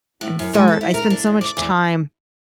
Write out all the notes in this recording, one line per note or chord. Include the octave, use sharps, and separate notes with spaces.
A2
F#2
G#3
A4
E4
A#4
D4
E2
D5
E2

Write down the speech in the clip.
and third. I spend so much time